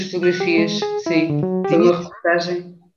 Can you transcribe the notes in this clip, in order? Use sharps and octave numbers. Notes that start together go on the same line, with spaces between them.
F#6
G4
G#3
G#4
E4
D3
F#3
G4
D#6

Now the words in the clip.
fotografias, sim. Tinha, uma reportagem?